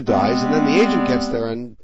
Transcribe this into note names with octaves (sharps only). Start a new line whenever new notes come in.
G3 G#3 B3 C4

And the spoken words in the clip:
dies and then the agent gets there and